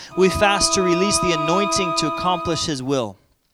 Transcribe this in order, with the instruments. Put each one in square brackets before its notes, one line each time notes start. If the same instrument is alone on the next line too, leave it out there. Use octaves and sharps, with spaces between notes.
[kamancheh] E4 D#6